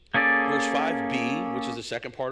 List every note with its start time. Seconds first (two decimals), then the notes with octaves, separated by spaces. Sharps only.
0.14 A#3 C#4 G#4 A4 D5